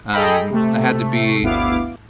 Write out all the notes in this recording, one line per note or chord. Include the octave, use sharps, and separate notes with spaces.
G#4 A4 D#5 G5 A#5 B5
C3 A3
G1 D2 B3 E4 F5 D6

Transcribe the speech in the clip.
Um, I had to be